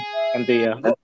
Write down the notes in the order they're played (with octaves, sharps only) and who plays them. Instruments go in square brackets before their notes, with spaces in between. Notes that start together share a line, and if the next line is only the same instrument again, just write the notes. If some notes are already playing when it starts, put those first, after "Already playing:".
Already playing: [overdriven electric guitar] G#4
[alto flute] E5